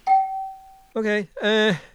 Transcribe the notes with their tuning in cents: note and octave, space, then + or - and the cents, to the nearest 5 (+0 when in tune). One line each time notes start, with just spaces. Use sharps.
G5 -35